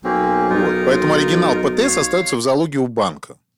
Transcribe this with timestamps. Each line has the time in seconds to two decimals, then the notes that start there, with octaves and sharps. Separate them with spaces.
0.04 B1 A#3 C4 C#4
0.50 D#4 F4 A#4
1.82 C#5 F5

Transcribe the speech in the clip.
Вот. Поэтому оригинал ПТС остается в залоге у банка.